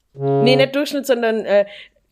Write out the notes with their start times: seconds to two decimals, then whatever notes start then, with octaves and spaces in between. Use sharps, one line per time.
0.17 C#3